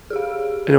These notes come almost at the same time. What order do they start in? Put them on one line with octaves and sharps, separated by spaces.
G#4 G4 F5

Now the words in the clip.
En hij